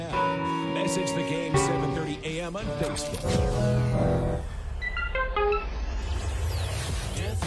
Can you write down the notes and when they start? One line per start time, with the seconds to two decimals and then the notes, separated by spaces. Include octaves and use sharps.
0.13 E3 F#3 C#4 A#4
1.54 E2 C#3 F#4 G4
2.62 D3
3.21 B1 E2 G#2 F3 F#3
3.53 B2 E3 G#3
3.90 G#1 E2 G2 B2 D#3 G3
4.82 B6
4.97 F6
5.15 C5
5.36 G#4
5.52 E6